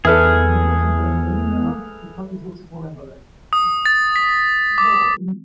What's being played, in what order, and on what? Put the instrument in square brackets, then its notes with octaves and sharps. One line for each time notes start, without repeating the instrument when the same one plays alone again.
[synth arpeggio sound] E2 [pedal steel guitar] G#4 F6 [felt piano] A4 B4 E5
[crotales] D#6
A6
B6
D6